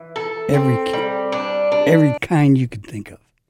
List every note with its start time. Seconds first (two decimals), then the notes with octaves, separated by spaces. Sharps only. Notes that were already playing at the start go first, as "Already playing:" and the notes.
Already playing: E3
0.16 A4
0.54 C4
0.93 G3
1.32 D4
1.72 D4